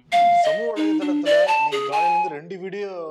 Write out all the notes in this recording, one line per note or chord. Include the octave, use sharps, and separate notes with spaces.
F5
D#5
D#4
D4
D5
A5
G#4
G#5